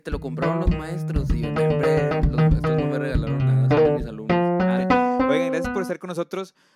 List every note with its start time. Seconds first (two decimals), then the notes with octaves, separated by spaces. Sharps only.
0.12 D#3
0.42 E3
0.67 E3
0.71 D#3
1.16 D3
1.30 D#3
1.43 D3
1.56 D#3
1.70 D3
1.83 D#3
1.97 D3
2.11 D#3
2.23 D3
2.38 D#3
2.51 D3
2.64 D#3
2.78 D3
3.15 D3
3.27 C#3
3.39 C3
3.70 D3
3.77 D#3
3.85 D3
4.00 D3
4.29 F3
4.59 F#3
4.90 B3
5.19 C4
5.64 B3